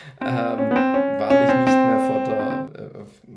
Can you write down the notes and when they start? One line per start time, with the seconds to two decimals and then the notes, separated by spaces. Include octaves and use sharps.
0.21 C4
0.58 C#4
0.71 B3
0.76 C4
0.94 C#4
1.30 C#4
1.49 C4
1.67 C4
2.39 C4
2.50 C4